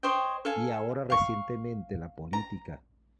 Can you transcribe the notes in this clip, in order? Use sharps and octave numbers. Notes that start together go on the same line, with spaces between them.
C5 C#5 D#5 G5
A4 F5 G#5
F5 C#6
A#5